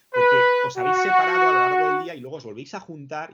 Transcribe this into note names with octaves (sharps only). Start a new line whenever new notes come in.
B4
F#4